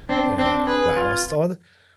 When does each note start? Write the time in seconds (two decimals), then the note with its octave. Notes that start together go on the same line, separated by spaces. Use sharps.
0.09 C4 D4
0.38 C4 D4
0.67 G#4 B4
0.96 F4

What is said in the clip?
e, választ ad,